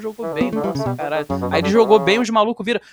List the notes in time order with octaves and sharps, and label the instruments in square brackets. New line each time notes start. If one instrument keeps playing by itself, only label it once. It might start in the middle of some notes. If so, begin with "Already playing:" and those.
[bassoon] E3
D3
[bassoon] C#3 [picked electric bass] B3
[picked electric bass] A3
[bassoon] D3
[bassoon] E3 [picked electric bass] G3
[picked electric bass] C#3
[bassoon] A3
[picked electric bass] B2 [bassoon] G3
[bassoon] E3
D3
[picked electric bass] F#2 [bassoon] C#3
[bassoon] B2
C#3
D3
C#3
B2
C#3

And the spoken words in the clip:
jogou bem. Nossa, caralho. Aí ele jogou bem, os malucos viram.